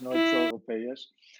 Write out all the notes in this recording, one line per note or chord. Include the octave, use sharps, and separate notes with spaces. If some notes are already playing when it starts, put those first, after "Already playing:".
E4